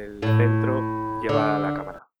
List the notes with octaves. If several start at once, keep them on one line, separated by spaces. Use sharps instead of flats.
A2
D3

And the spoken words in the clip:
el centro lleva la cámara.